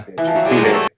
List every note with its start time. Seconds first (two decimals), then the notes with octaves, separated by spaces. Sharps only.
0.18 E3
0.27 F3
0.36 F#3
0.45 G3 G#3
0.56 G3
0.62 F#3 A#3
0.72 A3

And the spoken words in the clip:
stage. It was too Yeah. late.